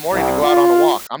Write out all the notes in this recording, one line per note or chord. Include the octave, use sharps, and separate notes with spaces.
C2
F4